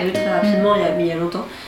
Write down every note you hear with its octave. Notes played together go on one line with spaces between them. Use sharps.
D#4